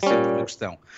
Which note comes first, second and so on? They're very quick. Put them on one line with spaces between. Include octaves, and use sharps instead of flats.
G3 C#4 A#2